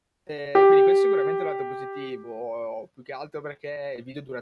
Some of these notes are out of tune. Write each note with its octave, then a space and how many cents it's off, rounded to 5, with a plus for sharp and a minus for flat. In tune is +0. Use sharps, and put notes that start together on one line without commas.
G4 +0